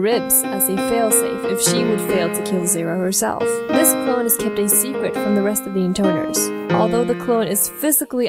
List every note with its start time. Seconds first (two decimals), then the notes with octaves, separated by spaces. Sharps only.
0.12 C4
0.44 C4
0.77 C4
1.10 A#3
1.43 A#3
1.66 F3
1.76 G#3
2.09 G#3
3.40 A#3
3.69 D#4
3.73 C4
4.06 A#3
4.39 G#3
4.72 G#3
4.94 A#3
5.15 C4
6.04 D#4
6.36 G#3
6.69 F3